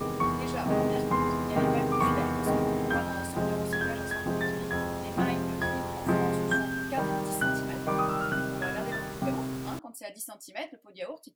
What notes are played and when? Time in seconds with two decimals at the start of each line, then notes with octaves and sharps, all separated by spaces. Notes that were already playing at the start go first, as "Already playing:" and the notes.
Already playing: E2 C3 D#3 G#3 D6
0.20 E2 C#6
0.66 C3 D#3 G#3
1.10 E2 C6
1.56 C3 D#3 G#3
1.92 D6
2.01 E2 C#6
2.46 C3 D#3 G#3
2.90 F2 G6
3.36 C3 F3 G#3
3.73 G#6
3.81 F2 G6
4.11 G#6
4.26 C3 F3 G#3
4.41 A6
4.71 F2 G#6
5.17 C3 F3 G#3
5.61 F2 G#6
6.06 C3 F3 G#3
6.51 C3 G6
6.97 D#3 G3
7.41 C3 F#6
7.87 D#3 G3 D6
7.99 D#6
8.09 E6
8.21 F6
8.32 C3 F#6
8.62 G#6
8.77 D#3 G3
8.92 A6
9.22 C3